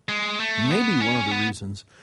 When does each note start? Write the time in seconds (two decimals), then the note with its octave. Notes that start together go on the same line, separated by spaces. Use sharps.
0.09 G#3
0.40 A3
0.71 B3
1.00 C#4
1.31 B3